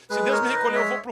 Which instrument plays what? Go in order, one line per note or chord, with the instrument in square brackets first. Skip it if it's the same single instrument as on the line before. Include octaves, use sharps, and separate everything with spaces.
[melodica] G#3 G#4 B4
A#4 C#5
D#4
B4 D#5
G#3
C#5 E5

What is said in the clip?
Se Deus me recolher, eu vou para